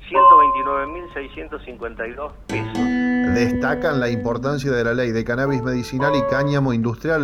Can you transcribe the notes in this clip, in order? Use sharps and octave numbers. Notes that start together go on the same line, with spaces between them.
C#5 A#5 C6
A2
B3
A4
C#5 B5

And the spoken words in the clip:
129.652 pesos. Destacan la importancia de la ley de cannabis medicinal y cáñamo industrial.